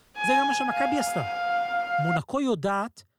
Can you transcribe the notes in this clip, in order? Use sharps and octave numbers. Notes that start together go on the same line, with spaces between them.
G#5
F5